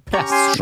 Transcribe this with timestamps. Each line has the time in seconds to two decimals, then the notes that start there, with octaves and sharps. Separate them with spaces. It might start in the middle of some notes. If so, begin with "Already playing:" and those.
0.14 C#4 G4 A#5 C#6
0.31 G#5 C6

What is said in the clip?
presschef.